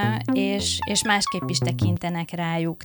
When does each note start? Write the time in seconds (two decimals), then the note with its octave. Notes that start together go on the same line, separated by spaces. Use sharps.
0.03 A#2
0.28 C4
0.59 F2
0.82 A5
1.05 G#6
1.27 C#6
1.42 C3
1.62 B2
1.82 G#2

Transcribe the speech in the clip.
és, és másképp is tekintenek rájuk.